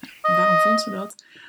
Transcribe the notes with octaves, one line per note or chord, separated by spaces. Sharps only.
D#5